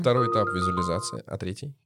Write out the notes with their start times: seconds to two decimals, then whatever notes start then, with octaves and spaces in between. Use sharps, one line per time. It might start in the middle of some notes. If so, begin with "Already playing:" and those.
0.17 F4 A#4 D#6
0.32 D#6
0.47 F6
0.62 D#6
0.77 C6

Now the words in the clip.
Второй этап— визуализация, а третий?